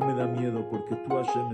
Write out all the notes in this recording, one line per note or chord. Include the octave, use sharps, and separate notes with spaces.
G#4 G#5
F4
F4
G#4
G#4
F4
F4 F#5
G#4 G#5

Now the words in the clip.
me da miedo, porque tú, Hashem,